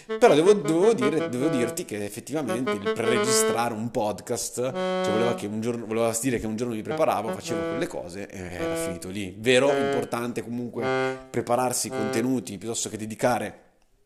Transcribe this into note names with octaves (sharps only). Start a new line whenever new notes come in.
A3
C4
A3
G#3
A3
G#3
E3
E3
F#3
G#3
A3
A3
G#3
A3
F#3
D#3
F#3
E3
E3
C#3
C3
C3